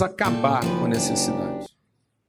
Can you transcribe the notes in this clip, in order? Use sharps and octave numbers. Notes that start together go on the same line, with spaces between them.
A#2 G3 A4
F#1 F3 G3 B4
D4 G4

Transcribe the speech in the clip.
acabar com a necessidade.